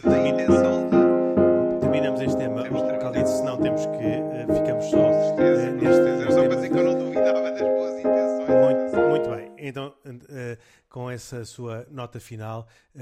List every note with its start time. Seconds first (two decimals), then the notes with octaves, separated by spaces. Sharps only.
0.03 F3 G#3 C4 F4
0.48 F3 G#3 C4 F4
0.92 F3 G#3 C4 F4
1.37 F3 G#3 C4 F4
1.82 C3 G#3 C4 D#4
2.25 C3 G#3 C4 D#4
2.70 C3 G#3 C4 D#4
3.15 C3 G#3 C4 D#4
3.59 D#3 G#3 D#4
4.03 D#3 G#3 D#4
4.48 D#3 G#3 D#4
4.92 D#3 G#3 D#4
5.37 D#3 C4 F4 C5
5.81 D#3 C4 F4 C5
6.26 D#3 C4 F4 C5
6.71 D#3 C4 F4 C5
7.15 C4 G#4 C5 D#5
7.59 C4 G#4 C5 D#5
8.04 C4 G#4 C5 D#5
8.48 C4 G#4 C5 D#5
8.93 G#3 F4 A#4 F5